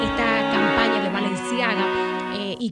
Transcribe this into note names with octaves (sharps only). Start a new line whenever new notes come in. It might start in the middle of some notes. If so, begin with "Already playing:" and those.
Already playing: D#3 A3 C#4
D#4 F#4
F#3 B3
D#4 F#4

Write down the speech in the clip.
esta campaña de Valenciaga. Eh, y